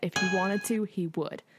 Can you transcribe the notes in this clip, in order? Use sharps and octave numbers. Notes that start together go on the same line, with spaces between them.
G#5